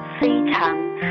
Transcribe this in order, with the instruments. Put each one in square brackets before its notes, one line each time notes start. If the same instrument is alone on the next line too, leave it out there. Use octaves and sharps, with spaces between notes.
[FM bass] D4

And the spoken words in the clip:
非常